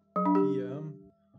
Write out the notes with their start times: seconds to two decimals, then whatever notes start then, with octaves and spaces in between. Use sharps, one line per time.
0.16 F#3
0.26 D4
0.35 G4